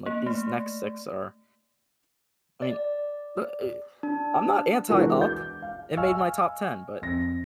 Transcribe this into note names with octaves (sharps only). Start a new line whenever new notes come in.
A#3
A3
D5
D4
E3 G#3 D4 E4 F#4 A#4
D6 G6
F5
D#5 F5 G#5 C#6 E6 F6
F2 A#6